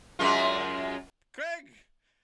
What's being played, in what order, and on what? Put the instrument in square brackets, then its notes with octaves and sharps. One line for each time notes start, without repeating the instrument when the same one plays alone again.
[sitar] F#2 G#3 F4